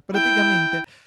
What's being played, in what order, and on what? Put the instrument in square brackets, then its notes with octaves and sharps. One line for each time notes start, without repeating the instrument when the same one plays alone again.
[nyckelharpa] E4 G5